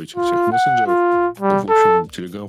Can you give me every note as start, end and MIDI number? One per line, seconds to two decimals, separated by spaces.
0.16 0.52 65
0.53 0.85 78
0.87 1.28 65
1.40 1.59 55
1.69 1.99 69